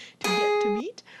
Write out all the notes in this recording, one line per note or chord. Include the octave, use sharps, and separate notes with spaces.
G#4